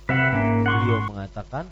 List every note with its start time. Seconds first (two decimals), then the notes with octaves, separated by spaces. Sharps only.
0.09 C3 C4 B4 E5 F#5
0.33 G#2 A#3 C#4
0.66 F#5 C6 C#6
0.89 C6 C#6